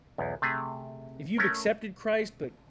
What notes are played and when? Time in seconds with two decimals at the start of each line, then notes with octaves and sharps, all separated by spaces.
0.18 B1 E2
0.42 C3 A3 G#4
1.37 A3 C#4 A#4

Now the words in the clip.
if you've accepted Christ, but